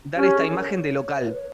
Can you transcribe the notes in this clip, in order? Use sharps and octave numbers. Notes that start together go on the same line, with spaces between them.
C#4 G4
G#4
A#4
C#5
A#4
B4
C#5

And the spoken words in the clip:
dar esta imagen de local,